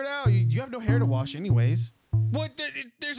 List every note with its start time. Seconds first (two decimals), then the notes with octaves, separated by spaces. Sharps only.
0.26 A#2
0.88 A#2 C#4
1.50 A#2
2.13 A2